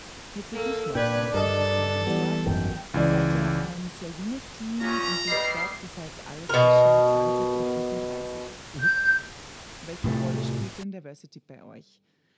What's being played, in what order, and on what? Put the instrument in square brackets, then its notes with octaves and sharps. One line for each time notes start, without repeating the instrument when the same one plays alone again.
[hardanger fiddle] A#3 [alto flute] A4
[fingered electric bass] A#2 [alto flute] D4 [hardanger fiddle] B4 [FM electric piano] G5 G#6
[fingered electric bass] G2 [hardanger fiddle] A4 [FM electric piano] A#4 D#5
[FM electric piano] E3 G3 B3
[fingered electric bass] G#1 F#2 D#3 [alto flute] G5
[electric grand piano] C#2 E3 D5
[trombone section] G2 C#4 [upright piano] F4 [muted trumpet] A#5
[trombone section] D#3 G3 [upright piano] B4 D#5 [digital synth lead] C7
[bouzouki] B2 A#4
[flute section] G6
[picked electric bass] A2 C3 A3